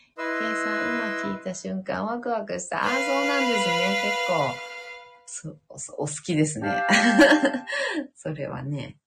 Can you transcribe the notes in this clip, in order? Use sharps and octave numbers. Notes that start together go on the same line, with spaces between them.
E4 B4 D#5 C6 E6
B4 F5
G4 F5 G5 A5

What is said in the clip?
ケイさん、今聞いた瞬間、ワクワクした。ああ、そうなんですね。結構、お好きですね。それはね。